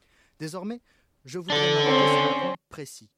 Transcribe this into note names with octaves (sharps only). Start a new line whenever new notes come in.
D4 A4
C4 C#4